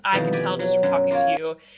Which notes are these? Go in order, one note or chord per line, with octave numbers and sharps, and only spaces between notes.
F2 B2 D#3 E3 A5 A#5
G4 D5 G#5
F#3
F#2 F#3
A#3 F4 A#4 C#5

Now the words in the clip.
I can tell just from talking to you